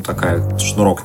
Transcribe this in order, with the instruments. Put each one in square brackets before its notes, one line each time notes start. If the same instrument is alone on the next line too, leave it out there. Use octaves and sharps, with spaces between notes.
[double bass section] G1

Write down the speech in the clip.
такая, шнурок